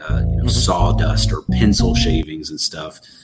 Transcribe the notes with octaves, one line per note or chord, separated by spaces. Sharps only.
A1 E2
G1 A2
C#2 B2 F#3
D#1 B1 C3 A#3